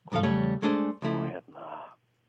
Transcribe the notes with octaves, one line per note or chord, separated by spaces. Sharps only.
B1 F#2 F3 A4 F5
C#3 G3 A3 C#4 C#5
G#3 A3 D4 G#4 C5
C#2 F3 A3 E4